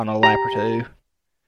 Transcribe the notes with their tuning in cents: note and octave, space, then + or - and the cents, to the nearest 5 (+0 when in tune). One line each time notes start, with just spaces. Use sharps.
G4 +0 A#5 +0